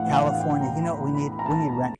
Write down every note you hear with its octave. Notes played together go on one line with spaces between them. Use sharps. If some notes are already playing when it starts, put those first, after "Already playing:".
Already playing: A2 E3 F5 F#5
F5
F#5
G5
A#5
B5
B5
A#5
A5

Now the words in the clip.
California, you know what we need? We need rent